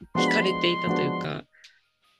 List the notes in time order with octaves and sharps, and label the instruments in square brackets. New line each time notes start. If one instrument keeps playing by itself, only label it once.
[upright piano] F3 G#3 B3 D4 F#4 [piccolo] C6
[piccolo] B5
C6
[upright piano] F3 G#3 B3 D4 F#4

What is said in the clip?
惹かれていたというか？